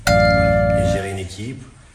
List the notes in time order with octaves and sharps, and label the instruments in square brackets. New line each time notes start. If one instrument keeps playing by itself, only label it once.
[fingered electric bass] A1 F#2 [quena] D5 [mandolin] F5